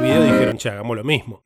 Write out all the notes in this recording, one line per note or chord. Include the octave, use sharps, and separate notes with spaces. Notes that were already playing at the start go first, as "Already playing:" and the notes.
Already playing: D#4
A#2
G3 C4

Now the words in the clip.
video dijeron, che, hagamos lo mismo.